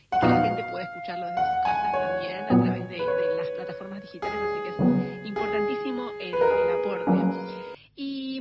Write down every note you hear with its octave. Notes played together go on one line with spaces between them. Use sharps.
F#5
A#2 F3 B3 D#4 F#4 F5
F#5
G#5
C#5
A#2 F#3 B3
B4
C#5
G#4
C#3 F#3 B3
G#4
B4
A#4
G#4
F#3 A#3 C#4